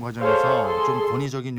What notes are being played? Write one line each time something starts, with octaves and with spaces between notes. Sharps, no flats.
G#4 A4 C5 C#5 F5
G#4 A4 C6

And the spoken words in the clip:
과정에서 좀 권위적인